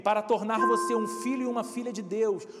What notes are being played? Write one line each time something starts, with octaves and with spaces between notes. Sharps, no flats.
F4 C6 G6